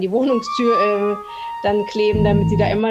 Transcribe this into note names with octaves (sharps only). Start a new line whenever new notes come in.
C#6
D6
G#4
A#5
G#1 E3 A3